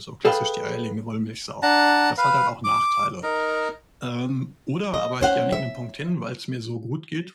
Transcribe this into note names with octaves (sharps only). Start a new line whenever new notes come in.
G#4 A4 B4 F5 G5
D4 F#5 A5 A#5
B4 F5
D6
D#4 A#4
D#5
C#4 C5 F#5
E5